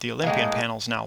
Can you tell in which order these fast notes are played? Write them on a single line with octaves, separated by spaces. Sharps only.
A#3 G#3 A2